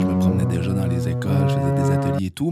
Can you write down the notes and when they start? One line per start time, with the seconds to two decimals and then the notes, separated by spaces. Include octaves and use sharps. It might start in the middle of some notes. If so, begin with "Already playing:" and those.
Already playing: F#2
0.31 B2
1.28 C#3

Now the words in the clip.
Je me promenais déjà dans les écoles, je faisais des ateliers et tout.